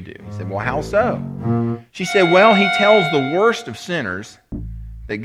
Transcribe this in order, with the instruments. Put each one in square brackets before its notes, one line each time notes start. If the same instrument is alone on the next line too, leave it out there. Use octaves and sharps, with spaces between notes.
[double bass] G#2
A1
F#1
A#2
[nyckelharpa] F5 F#5
[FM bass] A1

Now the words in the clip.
do. He said, Well, how so? She said, Well, he tells the worst of sinners that